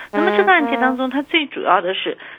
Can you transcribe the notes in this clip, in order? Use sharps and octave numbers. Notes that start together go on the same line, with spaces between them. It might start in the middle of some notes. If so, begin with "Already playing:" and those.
G#3
A#3